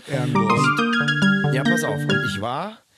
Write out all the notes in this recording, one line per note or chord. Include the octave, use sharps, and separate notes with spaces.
D3
G3 A#5 D6
C6 D#6
D3
D6 F6
A#3 D#6 G6
F6 G#6
D3
F6 G#6
G3 F6 G#6
D3
A#3 G6 A#6
D3
G3 F6 G#6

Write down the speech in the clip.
Ehrenlos. Und ja, pass auf, und ich war